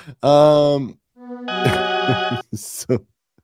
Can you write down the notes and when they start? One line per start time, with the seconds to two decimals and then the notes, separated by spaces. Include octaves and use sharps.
1.14 B3
1.48 F#3 F#4 G4 D#5 F#5 G#5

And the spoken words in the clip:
Ähm, so,